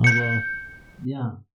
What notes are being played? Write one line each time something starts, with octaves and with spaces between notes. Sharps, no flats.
G6 C#7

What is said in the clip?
Also, ja,